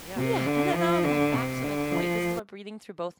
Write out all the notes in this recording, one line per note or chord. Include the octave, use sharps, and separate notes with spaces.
C3
D3
F3
D3
C3
D3
F3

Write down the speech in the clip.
Yeah. yeah. And then now I'm like back to like, wait, this is what breathing through both